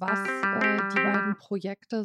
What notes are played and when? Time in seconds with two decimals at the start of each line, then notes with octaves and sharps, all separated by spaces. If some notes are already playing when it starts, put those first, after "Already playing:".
0.08 G3
0.25 C4 G4
0.43 G3
0.61 C4 G4
0.78 G3
0.96 C4 G4
1.14 G3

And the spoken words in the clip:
was äh, die beiden Projekte